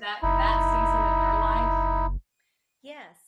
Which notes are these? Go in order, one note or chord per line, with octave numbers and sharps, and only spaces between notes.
F#1 D#4 E4